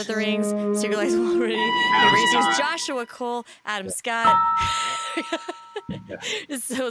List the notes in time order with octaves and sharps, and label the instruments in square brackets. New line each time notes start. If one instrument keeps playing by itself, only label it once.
[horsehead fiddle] G#3
F4
B5
[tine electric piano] A#5 E6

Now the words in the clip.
of the Rings, Secret of Walready, Earasers, Scott. Joshua Cole, Adam Scott. Yeah. so